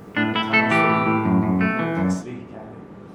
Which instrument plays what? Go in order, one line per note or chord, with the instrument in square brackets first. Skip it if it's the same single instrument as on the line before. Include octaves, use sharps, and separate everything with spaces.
[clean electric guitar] A2 D4
A2 E4
A3 A4
E3 G4
A2
A2
F#2
F#2
A3
E3
F#2